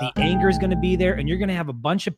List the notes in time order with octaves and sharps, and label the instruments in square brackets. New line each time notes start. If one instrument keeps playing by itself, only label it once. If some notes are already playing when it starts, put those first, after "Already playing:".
[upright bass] B1 A3 [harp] G#3 D#4 G5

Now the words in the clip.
The anger is going to be there, and you're going to have a bunch of